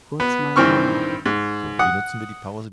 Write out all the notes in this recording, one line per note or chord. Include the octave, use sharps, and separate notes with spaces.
B3
G2 D#3 E3 C4 C#6 F6
G#2
F#5 D#6